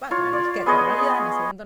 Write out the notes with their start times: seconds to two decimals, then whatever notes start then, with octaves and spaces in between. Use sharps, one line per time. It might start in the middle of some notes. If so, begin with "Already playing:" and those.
0.11 F4 C#5
0.33 D5
0.66 B3 G#4 C#5 D#5